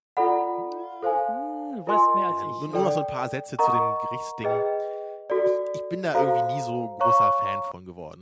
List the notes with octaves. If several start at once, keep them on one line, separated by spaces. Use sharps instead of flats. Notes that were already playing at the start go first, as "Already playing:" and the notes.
F4 A4 D5 F#5 B5
A4 C5 F5 G#5
F4 A#4 D#5 G#5 C6
A4 D5 G5
A#4 D#5 F#5 A#5 C#6
G#4 B4 D#5 G5
F#4 A4 D5
F#4 A4 C5 F5 A#5
C#5 F5 A#5 C#6